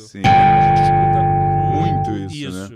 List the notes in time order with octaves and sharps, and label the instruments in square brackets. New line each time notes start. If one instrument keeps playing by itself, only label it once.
[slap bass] G1 F2 A#2 [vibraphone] G5